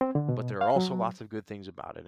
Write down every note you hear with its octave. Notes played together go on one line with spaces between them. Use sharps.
C4
D3
B2
F5
F#3